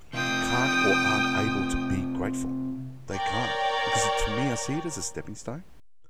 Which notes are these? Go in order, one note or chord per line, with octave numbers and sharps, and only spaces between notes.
C3 F4 G5 D#6
A#4 C#5 D5 G5